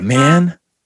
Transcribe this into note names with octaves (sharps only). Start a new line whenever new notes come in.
C4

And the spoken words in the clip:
man,